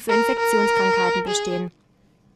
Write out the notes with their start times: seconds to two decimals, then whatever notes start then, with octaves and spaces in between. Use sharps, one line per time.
0.09 A#4
0.39 A#4
1.27 G#4